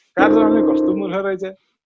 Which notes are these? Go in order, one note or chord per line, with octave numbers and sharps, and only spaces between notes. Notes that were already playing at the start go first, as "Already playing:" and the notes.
C#4 D#4 F4 A4 A#4 C5